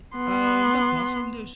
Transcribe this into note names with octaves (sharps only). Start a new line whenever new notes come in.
B3 C6